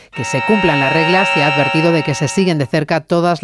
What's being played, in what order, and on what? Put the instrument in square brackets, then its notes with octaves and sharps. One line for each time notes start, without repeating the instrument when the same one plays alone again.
[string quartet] C#5 G5 A#5 E6 F6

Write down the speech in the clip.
que se cumplan las reglas y ha advertido de que se siguen de cerca todas